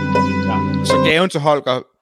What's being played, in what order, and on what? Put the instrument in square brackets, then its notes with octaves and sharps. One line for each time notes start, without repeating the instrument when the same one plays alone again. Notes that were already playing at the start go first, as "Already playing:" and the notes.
Already playing: [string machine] F#2 D3 G3 C4 [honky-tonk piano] B4
[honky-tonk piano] B4
C5